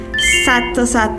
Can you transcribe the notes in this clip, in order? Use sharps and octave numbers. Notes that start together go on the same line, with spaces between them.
A6 C7 C#7 F7 G7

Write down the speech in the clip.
صد تا صد